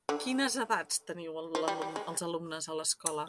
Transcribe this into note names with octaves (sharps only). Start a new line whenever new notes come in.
D3
F3
G3
G3
G#3